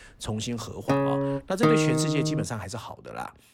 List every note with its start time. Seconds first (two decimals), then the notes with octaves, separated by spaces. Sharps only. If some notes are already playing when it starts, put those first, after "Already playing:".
0.89 C#3
1.63 D#3